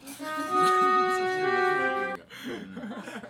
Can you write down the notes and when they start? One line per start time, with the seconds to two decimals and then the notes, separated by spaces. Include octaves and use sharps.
0.20 D#4
0.49 F#4 D#6
1.42 G4
1.77 C4